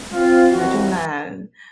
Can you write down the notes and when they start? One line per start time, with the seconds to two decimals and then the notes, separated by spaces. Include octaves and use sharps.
0.13 C4 F4
0.51 D#2 E3 C4 F#4